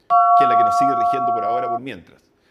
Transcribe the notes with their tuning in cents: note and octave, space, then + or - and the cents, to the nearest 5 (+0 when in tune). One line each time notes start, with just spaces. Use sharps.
F5 +10 C#6 +30 E6 +40